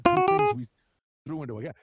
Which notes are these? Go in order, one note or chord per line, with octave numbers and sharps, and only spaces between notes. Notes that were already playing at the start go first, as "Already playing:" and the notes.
F4
F#4
G4
G#4